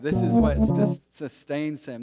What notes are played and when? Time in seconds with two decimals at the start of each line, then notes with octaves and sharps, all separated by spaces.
0.11 A#2 F#3
0.32 A#3
0.40 C#2 A3
0.58 A3
0.68 C#3 F3
0.78 G#3